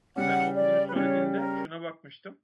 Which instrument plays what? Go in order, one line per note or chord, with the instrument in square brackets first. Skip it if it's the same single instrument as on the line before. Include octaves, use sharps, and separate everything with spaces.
[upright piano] C#3 G3 C#4 [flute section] F#5
[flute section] D5
B4
[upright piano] C#3 G3 C#4 [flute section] C#5
[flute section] A#4